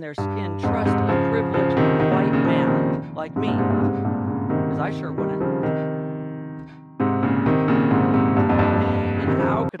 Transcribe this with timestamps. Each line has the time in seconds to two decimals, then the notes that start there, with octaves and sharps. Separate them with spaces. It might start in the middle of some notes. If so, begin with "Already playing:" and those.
0.18 G2
0.63 F2 G#2
0.86 G#2 C3
1.09 C#3 F3
1.54 C#3 F3
1.77 C3 D#3
1.99 C3 D#3
2.10 A#2 C#3
2.33 A#2 C#3
2.45 C#3 F3
2.67 C3 D#3
3.36 G#2 C3
3.47 G2 A#2
3.59 G#2 C3
3.70 G2 A#2
3.78 C#3
3.82 G#2 C3
4.05 G2 A#2
4.27 A#2 C#3
4.49 C3 D#3
5.18 D#3 G3
5.40 C#3 F3
5.63 C3 D#3
7.00 G#2 C3
7.23 A#2 C#3
7.46 C3 D#3
7.68 A#2 C#3
7.91 G#2 C3
8.14 G#2 C3
8.37 G2 A#2
8.49 F2
8.59 G2
9.17 C#3
9.27 C3 D#3
9.39 C#3 F3
9.51 C#3 F3